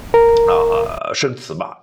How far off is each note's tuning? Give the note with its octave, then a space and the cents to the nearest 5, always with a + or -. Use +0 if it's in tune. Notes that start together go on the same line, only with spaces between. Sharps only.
A#4 -5